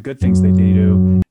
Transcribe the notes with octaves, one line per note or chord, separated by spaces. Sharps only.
F#2